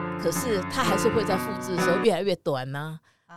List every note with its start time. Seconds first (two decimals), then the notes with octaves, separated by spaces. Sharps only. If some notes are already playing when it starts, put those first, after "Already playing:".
Already playing: F#2 D3 F3
0.35 F#2
0.83 D3 F3
1.30 B2
1.78 F#3 B3 D4 F#4